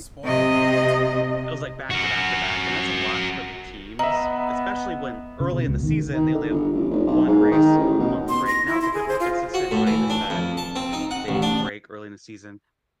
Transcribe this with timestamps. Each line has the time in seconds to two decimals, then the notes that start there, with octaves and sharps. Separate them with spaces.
0.24 C3 D#5
1.90 F#4 A#4
3.99 B3 D#5 E5 A#5
5.40 C#3
5.52 B2
5.67 C#2
5.83 D#3
6.13 D#3
6.34 D3
6.50 G1
6.73 A1
6.91 F1
7.06 B1
7.27 G#2
7.51 D#3
7.78 A1
7.99 B2
8.29 C6
8.47 A#6
8.67 E4
8.81 C6
8.94 G#4
9.08 C5
9.20 F4
9.54 F#4
9.71 A2
9.87 E3
10.10 D4
10.30 F2
10.57 A5
10.76 C4
10.93 D#4
11.11 F#5
11.28 A1
11.42 D4